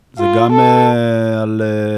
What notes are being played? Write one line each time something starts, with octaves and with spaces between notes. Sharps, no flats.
F4
A4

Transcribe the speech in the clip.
זה גם